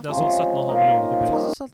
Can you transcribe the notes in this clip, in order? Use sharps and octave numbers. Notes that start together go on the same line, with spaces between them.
C3 F3 G#3 C#4
F3 A#3 D#4
D#3 G3